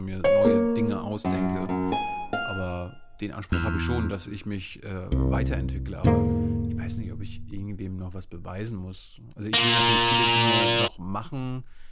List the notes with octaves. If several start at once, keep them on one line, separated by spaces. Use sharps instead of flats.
C#5
A#3
F#2
F#2
G#5
F5
E2
C2
E2 G#2 D3 A#3
A#2 A#3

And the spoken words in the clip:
mir neue Dinge ausdenke. Aber den Anspruch habe ich schon, dass ich mich äh, weiterentwickle. Aber ich weiß nicht, ob ich irgendwem noch was beweisen muss. Also ich will natürlich viele Dinge noch machen,